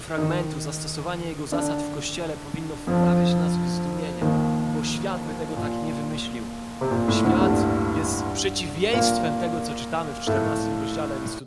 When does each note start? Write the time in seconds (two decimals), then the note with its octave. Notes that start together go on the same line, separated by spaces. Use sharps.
0.17 D#3 D#4
1.52 D3 D4
2.87 F2 F3
4.21 D#2 D#3
5.56 A#2
6.81 C3
6.91 A#2
7.08 A2
7.25 D2 D3
7.41 G2 G3
8.93 A#2 A#3
10.27 A2 A3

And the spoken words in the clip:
fragmentu, zastosowanie jego zasad w Kościele powinno wprawiać nas w zdumienie, bo świat by tego tak nie wymyślił. Świat jest przeciwieństwem tego, co czytamy w 14 rozdziale listu